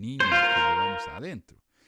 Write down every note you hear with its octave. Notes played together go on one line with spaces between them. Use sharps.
C5
F4
A#4